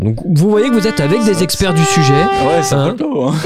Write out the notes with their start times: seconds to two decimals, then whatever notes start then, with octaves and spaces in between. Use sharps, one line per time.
0.56 D4
1.68 G4